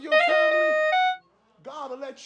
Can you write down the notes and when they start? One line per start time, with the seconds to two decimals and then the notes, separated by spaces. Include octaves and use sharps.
0.12 D#5
0.20 F5
0.29 D#5
0.51 D#5
0.92 F#5